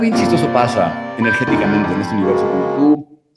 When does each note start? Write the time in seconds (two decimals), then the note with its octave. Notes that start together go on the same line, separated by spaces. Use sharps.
0.12 G2 C3 A#3 F4 D5
1.22 B5 G6
1.47 D2 G#2 D3
1.84 F2
2.22 C#3 G#3 A#3 F#4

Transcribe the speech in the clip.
bien chistoso pasa energéticamente en este universo cuando tú